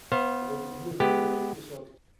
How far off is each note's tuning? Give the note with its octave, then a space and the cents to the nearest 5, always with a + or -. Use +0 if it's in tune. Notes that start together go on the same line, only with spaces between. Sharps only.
B3 +0 C5 +30 F5 -10
G#3 +15 B3 +0 G4 +0